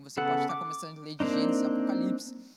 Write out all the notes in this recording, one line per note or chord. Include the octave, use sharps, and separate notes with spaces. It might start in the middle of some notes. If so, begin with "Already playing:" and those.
C#3 B3 A4 F#5
D6
A#3 C4 D4 D#4